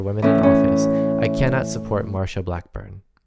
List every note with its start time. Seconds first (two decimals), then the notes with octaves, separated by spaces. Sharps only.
0.22 A2 E3 C#4
0.43 C#4